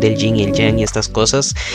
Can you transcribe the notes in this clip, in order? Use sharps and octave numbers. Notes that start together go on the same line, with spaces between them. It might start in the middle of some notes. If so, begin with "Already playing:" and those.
Already playing: C#4 C#5
D#3
C#4
D#3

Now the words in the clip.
del yin y el yang y estas cosas.